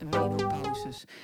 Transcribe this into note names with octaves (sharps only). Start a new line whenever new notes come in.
G#2 G3 B3 G4
G4
G#4